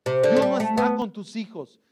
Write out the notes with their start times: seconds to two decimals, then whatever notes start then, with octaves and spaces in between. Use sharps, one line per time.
0.06 C3
0.23 D3
0.37 A3
0.42 G3
0.60 A3
0.78 B3